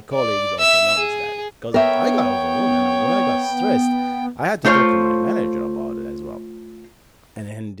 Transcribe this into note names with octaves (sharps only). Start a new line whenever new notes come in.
D5
E5 E6
G#4
B3 A#4 C#5 E5 G5
A3 F4 C5 C#5